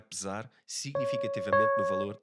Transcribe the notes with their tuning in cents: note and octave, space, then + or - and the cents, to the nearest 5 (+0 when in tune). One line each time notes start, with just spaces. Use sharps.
C#5 +5
C#5 -5